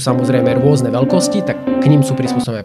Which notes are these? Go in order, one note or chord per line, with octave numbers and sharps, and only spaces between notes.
C4
C4
C4
C4
C4
D4
C4
B3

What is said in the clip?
samozrejme rôzne veľkosti, tak k ním sú prispôsobené